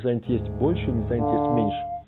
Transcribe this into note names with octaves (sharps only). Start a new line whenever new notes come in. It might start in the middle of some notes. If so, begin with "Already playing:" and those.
D2 G#2
D3 F5